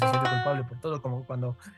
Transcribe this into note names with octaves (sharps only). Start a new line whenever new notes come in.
C4
C4
F#4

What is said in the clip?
se siente culpable por todo, como cuando